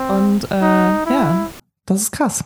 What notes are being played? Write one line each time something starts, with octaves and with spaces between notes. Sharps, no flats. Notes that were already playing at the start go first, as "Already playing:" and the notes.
Already playing: C4
D#4
E4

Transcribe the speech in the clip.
Und äh, ja, das ist krass.